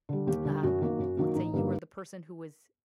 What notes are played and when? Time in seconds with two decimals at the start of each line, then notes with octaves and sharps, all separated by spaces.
0.09 D3 G3
0.27 D#2 G4
0.45 D3 G3
0.63 F#2 F#4
0.81 D#3 F#3 A#3
0.99 F#2
1.17 D#3 F#3 A#3
1.35 A1 D#4
1.54 G2 D3 G3 A#3